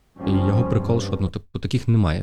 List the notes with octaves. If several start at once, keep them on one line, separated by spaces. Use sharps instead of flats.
F#1 F3 G3 C4 C#4
G2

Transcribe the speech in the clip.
І його прикол, що ну, типу, таких немає.